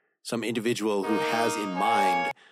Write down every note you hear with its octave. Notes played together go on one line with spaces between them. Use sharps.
A#3 D#4 A#4
A#3 C#5 G#5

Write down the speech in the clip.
some individual who has in mind,